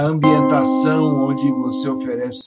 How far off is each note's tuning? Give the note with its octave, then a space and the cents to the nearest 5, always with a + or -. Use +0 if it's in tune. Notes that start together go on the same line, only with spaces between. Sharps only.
C4 +5 D#4 +0 C6 +0